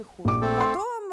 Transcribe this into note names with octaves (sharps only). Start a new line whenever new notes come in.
A#1 D6
A3 C4 A4
C6